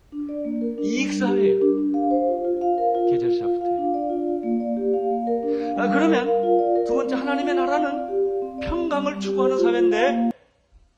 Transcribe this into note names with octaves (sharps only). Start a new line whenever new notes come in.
D4
D5
A#3
A#4
D4
G3
G3
G4
A#4
D4
D4
F5
C5
F4
F4
F5
A#4
F4
F4
F5
F4
F5
D4
D5
F4
F5
A#3
D5
G4
F5
A#3
A#4
D4
F5
G3
A#4
A#4
F5
F4
D5
A#4
C4
C4
F5
F4
F5
C4
D5
G4
F5
C4
D5
C4
G3
G3
G4
C5
F4
F4
F5
A#3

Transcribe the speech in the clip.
이익 사회예요. 계절 샤프트예요. 아, 그러면 두 번째 하나님의 나라는 평강을 추구하는 사회인데